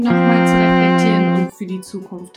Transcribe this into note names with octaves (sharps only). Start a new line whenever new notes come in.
F3 C4